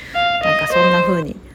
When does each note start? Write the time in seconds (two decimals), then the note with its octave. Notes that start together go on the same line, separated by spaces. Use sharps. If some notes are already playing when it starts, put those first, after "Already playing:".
0.15 F5
0.43 D#5
0.73 C5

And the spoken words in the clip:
なんかそんな風に